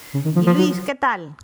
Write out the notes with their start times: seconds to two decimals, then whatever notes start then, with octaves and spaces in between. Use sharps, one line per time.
0.14 C#3
0.25 D#3
0.36 F3
0.47 F3
0.58 F#3